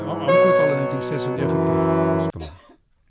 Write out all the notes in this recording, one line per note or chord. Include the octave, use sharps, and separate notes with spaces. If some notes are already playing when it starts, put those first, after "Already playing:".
Already playing: G#2 E3
B2 F#3 C#5
F#2 E3